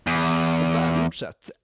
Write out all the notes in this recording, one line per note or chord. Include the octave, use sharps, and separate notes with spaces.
E2